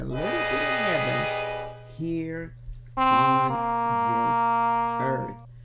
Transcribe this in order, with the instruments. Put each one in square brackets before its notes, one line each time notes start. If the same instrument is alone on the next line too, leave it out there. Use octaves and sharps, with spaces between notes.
[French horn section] F2 G3 G#4 B4 D#5
[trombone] C4
A#3